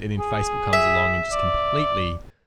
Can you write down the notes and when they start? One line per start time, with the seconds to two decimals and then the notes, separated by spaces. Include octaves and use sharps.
0.19 G#4
0.73 E5
1.32 D5